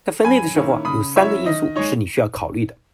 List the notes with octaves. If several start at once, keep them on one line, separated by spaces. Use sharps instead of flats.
F#2 G#5 B5
D#3 A#3 C#4 E4
C#3 B5 D#6
F#3 C#4 E4 C#5 E5
D#3 D#5
G#3 D#4 C#5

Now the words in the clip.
在分类的时候啊，有三个因素是你需要考虑的。